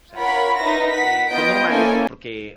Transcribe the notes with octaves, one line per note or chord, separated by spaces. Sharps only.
F4 A#4 C#5 F#5 B5
D#4 A#4 B4 E5 A#6
F#5 B6
B3 C4 F4 D#5 G6 D7
A#3 C#4 E4 A4 C#5 G#5